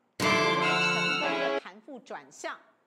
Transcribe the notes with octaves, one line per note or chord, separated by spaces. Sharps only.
D3 F3 E4 C6 D6
F#5 E6 F6
C#4 E4 G#4